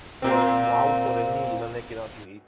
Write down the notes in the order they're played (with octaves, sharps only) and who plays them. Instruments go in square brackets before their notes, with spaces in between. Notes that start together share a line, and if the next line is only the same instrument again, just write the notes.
[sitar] A#2 C4